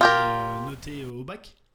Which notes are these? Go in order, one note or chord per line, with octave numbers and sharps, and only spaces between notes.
F4 G4 A#4